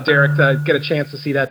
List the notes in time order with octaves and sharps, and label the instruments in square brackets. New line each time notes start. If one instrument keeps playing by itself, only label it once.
[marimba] D3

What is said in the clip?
Derek to get a chance to see that